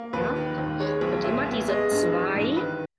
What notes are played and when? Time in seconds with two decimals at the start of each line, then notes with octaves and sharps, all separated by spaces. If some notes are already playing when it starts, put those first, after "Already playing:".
Already playing: A#3
0.13 D#2 B4
0.36 D#3
0.58 D#2
0.80 G#3 C#5
1.01 B1
1.24 A#2 E5
1.46 B3
1.68 G#3 D#5
1.91 G2
2.13 E3
2.35 G2
2.57 D#3 B4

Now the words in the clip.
Ja, also mhm. sind immer diese zwei,